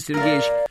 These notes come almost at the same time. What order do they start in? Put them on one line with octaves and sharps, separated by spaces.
A#4 F5 D5